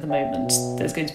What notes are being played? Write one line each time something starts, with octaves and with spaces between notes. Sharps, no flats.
C#5 E5 G5
B2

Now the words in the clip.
the moment. There's going to